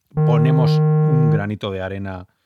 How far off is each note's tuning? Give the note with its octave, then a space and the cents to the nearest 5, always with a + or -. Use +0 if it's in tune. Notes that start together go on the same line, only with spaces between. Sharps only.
D#3 -20